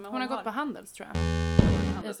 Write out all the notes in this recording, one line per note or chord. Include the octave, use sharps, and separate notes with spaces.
E2
F#2 G3 A3